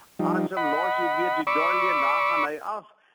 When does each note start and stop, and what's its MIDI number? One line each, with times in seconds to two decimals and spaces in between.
0.19 0.46 53
0.19 0.46 55
0.19 0.46 63
0.57 1.41 75
0.57 1.41 78
0.57 1.41 83
1.47 2.45 74
1.47 2.45 83
1.47 2.45 85
1.47 2.45 86
1.47 2.45 88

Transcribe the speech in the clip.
asem los jy weer die dolie en dan gaan hy af